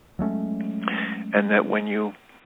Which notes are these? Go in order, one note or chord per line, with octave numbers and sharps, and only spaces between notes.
F#3 G#3 A3 C#4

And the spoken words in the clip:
And that when you